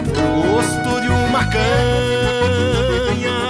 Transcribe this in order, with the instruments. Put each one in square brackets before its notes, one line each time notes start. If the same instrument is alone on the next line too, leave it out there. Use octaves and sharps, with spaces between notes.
[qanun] D#4 A4 B5 [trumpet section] F#5